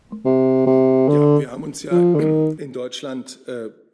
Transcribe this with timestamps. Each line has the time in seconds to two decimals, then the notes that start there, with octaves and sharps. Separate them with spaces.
0.25 C3
0.66 C3
1.08 D3
1.91 F3
2.15 D3
2.20 D#3